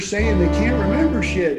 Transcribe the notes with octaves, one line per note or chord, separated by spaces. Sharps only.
D2 E3 F3 D4